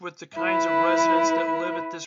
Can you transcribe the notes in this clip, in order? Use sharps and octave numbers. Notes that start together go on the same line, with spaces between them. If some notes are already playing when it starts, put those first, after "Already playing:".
E4 B4